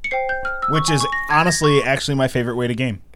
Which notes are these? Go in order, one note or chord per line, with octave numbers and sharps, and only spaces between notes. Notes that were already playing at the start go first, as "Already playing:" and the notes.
C#7
C5 G5 C7
G6
F6
E6
C#6
G#5
C#6
A#6
G#6
A#6
C#6